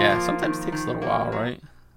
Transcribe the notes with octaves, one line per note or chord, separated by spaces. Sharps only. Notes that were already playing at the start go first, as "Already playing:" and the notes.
Already playing: F3 F4
A#3
D#3
D#3
A#3
F#3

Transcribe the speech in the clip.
Yeah, sometimes takes a little while, right?